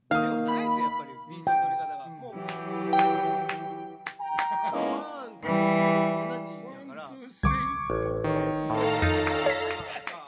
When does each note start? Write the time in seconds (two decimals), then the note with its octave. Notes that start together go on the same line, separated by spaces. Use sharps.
0.11 D#3 A#3 F5 D#6
0.48 B5
1.47 G5
2.32 E3 F#3 G4
2.93 G5
4.20 G5 A#5
4.72 G#3 A#3 B3 C#4 D#4 E4
5.44 E3 G3
7.43 C2 D3 C#6 D6 G#6
7.90 A1
8.24 D#3 C#5
8.70 A2 A4 F5 A#5
9.02 F2 D#4 F4
9.46 C#5 B6